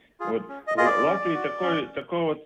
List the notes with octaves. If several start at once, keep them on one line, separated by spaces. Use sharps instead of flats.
F4 G#4
C#4
D#5
F4 G#4 D#5
D5
C#4
F#4
C#4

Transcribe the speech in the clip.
вот. В Латвии такой, такого,